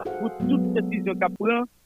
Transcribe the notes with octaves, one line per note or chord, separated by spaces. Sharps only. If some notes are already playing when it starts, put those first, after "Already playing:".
F#4 G#4 A4 C5 F5 F#5
F#3 G#3 A#3 B3
A4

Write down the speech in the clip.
pour toute décision qu'a prend,